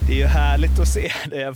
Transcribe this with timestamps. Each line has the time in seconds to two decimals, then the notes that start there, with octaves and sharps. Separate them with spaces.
0.02 C2